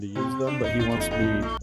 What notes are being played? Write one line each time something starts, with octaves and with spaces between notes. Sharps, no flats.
C3 C4
D4
D#4
A#2 F4
F4
F2 D#4
F2 D#4
A2
A#2
A3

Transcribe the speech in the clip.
to use them, but he wants me